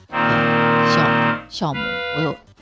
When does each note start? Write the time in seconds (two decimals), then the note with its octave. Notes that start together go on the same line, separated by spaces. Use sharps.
0.11 A#2 D#3 C4
1.73 B4 F5